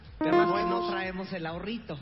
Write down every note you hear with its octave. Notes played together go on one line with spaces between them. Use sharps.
D#4
F4
F4